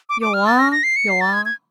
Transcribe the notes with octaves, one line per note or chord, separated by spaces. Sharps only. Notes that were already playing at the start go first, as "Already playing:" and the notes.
D6
D6
F6
A6
A#6
A#6
C7
C#7
C7
A6
G#6
G#6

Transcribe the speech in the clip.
有啊，有啊。